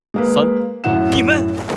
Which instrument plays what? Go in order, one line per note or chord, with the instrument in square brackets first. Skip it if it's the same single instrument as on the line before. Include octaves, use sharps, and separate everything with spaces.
[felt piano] G#3 A#3 B4
F#2 A2 E4 F#5 E7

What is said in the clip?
三。你们，